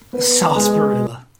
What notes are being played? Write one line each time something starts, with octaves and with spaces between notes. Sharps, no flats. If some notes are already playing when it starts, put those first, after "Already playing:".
B3 B4
G#3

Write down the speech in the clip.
sarsaparilla.